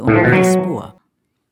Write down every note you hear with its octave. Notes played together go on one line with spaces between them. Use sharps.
A2
F3
B2
F#3